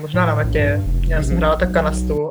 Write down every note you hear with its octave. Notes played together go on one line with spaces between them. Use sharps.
A2
A#1
G2
F1
A#1
B1